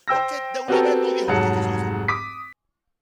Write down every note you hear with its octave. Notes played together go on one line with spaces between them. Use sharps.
C5 G5 E6 A#6
B3 C4 F#4 G4 A4 A#4
F1 G#2 F#3 G#4 F#5 A5
D6 D#6 B6